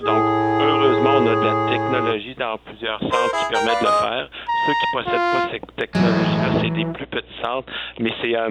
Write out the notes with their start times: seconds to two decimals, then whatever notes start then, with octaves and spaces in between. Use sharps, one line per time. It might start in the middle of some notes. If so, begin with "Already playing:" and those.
0.01 A2 G#4
3.12 A#4 C5
3.33 E4 G#4
3.54 A#4 G5
3.68 B4 D5 F5
3.84 G#3 D#5
4.49 A#5
5.06 F4
5.95 A2 E3 F#3 G#3